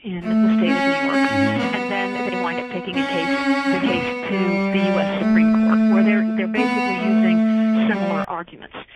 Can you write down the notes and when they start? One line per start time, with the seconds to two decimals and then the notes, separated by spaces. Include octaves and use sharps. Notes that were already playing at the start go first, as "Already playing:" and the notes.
0.21 A3
0.67 C#4
1.12 C#4
1.58 B3
2.94 C#4
3.84 B3
4.30 G3
4.75 G3
5.20 A3
6.55 B3
7.01 A3
7.91 G3